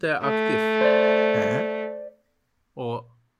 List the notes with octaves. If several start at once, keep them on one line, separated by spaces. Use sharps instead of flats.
A3
C5 D5